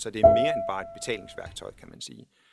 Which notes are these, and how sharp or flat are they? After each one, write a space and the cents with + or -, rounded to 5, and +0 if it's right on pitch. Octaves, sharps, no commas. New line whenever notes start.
E5 +30